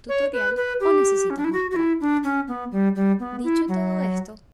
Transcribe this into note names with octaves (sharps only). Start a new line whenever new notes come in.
C#5
B4
B4
G4
C#4
D4
E4
F#4
F#4
E4
D4
C#4
B3
G3
G3
B3
E4
F#3